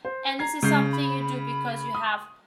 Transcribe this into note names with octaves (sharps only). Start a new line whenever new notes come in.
C5
A#5 G#6 C7
C#3 G#3 G6 C7
B5
D#6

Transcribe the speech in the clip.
And this is something you do because you have